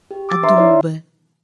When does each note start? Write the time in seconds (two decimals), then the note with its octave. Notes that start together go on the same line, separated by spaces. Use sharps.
0.11 G4
0.29 D6 E6 A6
0.43 D4 B4 E5 A#5 C6
0.56 D#4 E4 B4 C#5 D5